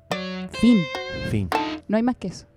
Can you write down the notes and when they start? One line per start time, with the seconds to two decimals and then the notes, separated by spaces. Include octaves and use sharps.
0.11 F#3 D5
0.55 C5
0.95 F#4
1.52 D3 D#4 F4 A5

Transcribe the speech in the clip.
Fin. Fin. No hay más que eso.